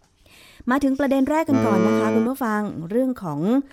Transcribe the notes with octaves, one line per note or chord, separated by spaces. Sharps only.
A2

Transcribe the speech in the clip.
มาถึงประเด็นแรกกันก่อนนะคะ คุณผู้ฟังเรื่องของ